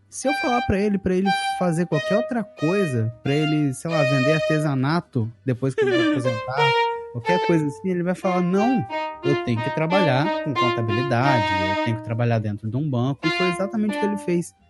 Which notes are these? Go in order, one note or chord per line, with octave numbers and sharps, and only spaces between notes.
G5
G5
D#5
D#5
F5
D#5
D5
C5
A#4
A4
F4
G4
D#4
F4
D#4
D4
D#4
F4
F4
D#4
F4
D4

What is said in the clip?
Se eu falar pra ele, pra ele fazer qualquer outra coisa, pra ele, sei lá, vender artesanato depois que ele se aposentar, qualquer coisa assim, ele vai falar: não, eu tenho que trabalhar com contabilidade, eu tenho que trabalhar dentro de um banco, e foi exatamente o que ele fez.